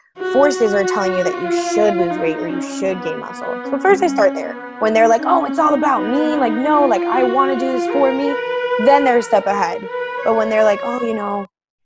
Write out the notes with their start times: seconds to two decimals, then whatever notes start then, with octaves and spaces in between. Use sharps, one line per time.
0.18 F#4
0.56 F#4
1.33 F4
2.11 D#4
2.49 C#4
2.88 B3
3.26 B3
3.64 C#4
4.04 C#4
4.43 B3
4.81 D#4
5.20 C#4
5.58 D#4
5.97 B3
6.35 D#4
6.74 F4
7.13 F#4
7.51 F4
7.90 A#4
8.28 B4
9.06 A#4
9.83 B4
10.22 C#5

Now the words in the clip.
forces are telling you that you should lose weight or you should gain muscle. So 1st mm-hmm. I start there. When they're like, "Oh, it's all about me." Like, "No, like I want to do this for me." Then they're a step ahead. But when they're like, "Oh, you know,